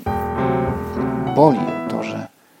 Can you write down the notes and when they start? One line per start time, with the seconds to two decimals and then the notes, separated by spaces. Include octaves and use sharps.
0.06 E1 G5
0.36 D2 C3 F#3 C4
0.67 E1
0.96 D2 C3 F#3 C4
1.27 A2 F#5
1.47 G5
1.57 E3 B3 E4
1.67 E5
1.86 A2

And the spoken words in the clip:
boli ją to, że,